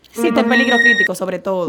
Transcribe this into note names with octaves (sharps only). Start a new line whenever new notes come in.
A#3
A#6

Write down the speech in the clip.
Sí, y está en peligro crítico, sobre todo.